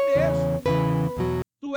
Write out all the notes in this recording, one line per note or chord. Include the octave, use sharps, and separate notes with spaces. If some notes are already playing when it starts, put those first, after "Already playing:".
Already playing: C#5
E2 C#3 E3
E2 C#3 E3 B4
E2 B2 F#3